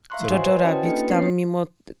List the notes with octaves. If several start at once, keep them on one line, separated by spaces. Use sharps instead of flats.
E5 F5 A#5 C6 C#6 F#6
F#4 C5 C#5 D#5 F#5 G#5
B4 C5
C#4 E4 F#4 D#5 G5 A5
A#3 D4 D#4 A4 B4 C#7
B3 C#4 E4 C#5 C7